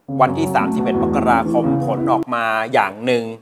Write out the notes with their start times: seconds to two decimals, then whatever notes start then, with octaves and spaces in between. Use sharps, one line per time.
0.08 C#3
0.26 F#2
0.43 F#3
0.61 A3
0.78 B2
0.94 E2
1.12 A3
1.29 C#4
1.45 E3
1.64 C#3
1.80 B3
1.97 E4